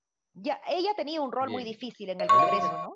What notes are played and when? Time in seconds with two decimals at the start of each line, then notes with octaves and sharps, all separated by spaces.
2.20 D#5
2.29 C#6
2.39 F5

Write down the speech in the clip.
Ya, ella tenido un rol muy difícil en el Congreso, ¿no?